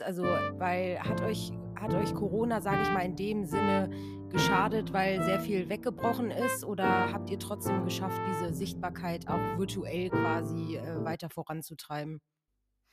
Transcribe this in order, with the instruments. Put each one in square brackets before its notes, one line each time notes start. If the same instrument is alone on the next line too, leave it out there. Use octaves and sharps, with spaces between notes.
[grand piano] G2 D3 A3 C4 [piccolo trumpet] D5
[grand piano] A#1 A2 F3 A3 [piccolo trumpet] C5
[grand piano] G1 F2 E3 A3 [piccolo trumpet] A4
[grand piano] E1 D2 D3 [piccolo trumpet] G4
[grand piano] G2 D3 G3 [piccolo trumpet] A4
[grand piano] A1 A2 F3 C4 [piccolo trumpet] A#4
[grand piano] E2 E3 A#3 [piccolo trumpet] E5
[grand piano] A2 G3 C4 E4 A4 [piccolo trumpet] C5
[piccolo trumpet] C5
[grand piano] G2 F3 A#3 E4 G4 [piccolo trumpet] A#4
[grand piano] A2 F3 C4 G4 [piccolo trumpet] A4
[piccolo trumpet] A4
[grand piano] F1 E2 C3
[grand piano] A#1 A2 G3 D4 [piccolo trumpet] A4
[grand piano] A2 E3 A#3 E4 G4 [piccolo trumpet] A#4
[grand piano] A#2 A3 E4 G4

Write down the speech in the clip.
Also, weil hat euch hat euch Corona, sage ich mal, in dem Sinne geschadet, weil sehr viel weggebrochen ist? Oder habt ihr trotzdem geschafft, diese Sichtbarkeit auch virtuell quasi äh, weiter voranzutreiben?